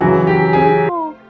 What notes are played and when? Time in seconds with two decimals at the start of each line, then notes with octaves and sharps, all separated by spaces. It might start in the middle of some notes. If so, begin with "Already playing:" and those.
0.01 F#2 C#3 E3 F#4
0.27 G4
0.53 G#4